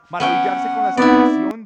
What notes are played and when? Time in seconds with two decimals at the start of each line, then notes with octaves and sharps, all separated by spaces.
0.20 B3 C#4 F#5 G5
0.97 B3 C4 D#4 E4 D5